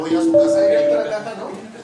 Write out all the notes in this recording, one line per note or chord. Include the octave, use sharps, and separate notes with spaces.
E4
D5